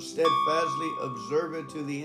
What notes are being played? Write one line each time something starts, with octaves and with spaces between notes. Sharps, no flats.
C#6 D6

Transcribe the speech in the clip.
steadfastly observe it to the